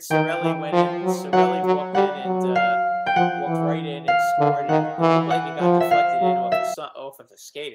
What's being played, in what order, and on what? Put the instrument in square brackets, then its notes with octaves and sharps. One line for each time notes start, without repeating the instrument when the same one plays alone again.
[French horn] D#3 [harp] G5
[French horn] E3
F3
F#3
[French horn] F#3 [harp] F#5
[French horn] F#3
[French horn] G3 [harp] F#5
[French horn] F#3
[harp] F5
G5
[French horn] F3 [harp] F#5
[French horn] E3
[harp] F5
[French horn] D3
[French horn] D#3 [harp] F#5
[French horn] E3
[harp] F#5
[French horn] F3
[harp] E5
F5
[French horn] F#3
[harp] E5